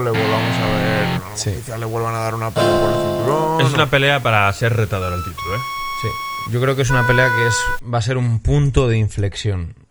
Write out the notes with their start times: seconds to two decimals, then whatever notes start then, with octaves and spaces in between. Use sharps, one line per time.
0.14 F2 C3
2.56 D3 G#3 A3 C4 F4 C5
5.02 E6
5.37 C#6
6.89 B4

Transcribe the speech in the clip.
le volvamos a ver, a lo Sí. quizás le vuelvan a dar una pelea por el cinturón. es o- una pelea para ser retador al título, ¿eh? Sí. Yo creo que es una pelea que es va a ser un punto de inflexión.